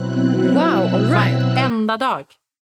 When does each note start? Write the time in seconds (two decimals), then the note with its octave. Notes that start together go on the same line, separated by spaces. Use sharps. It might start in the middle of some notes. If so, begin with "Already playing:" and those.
Already playing: B2 F#3 C4 E4 F#6
0.55 E6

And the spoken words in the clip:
Wow, all right. Varenda dag.